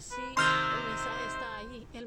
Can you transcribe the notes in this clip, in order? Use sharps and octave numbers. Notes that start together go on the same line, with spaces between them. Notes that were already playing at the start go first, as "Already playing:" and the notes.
B4
C3 D#3 C5 C6 F6 G6